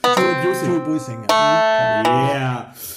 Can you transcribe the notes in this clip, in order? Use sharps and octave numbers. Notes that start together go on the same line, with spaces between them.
B3
C4
A3
E3